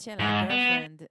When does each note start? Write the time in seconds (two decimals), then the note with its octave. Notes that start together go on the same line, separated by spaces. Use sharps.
0.19 G#2
0.50 B3